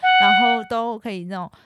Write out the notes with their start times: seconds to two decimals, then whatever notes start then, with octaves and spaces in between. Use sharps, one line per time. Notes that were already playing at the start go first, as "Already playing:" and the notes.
0.03 F#5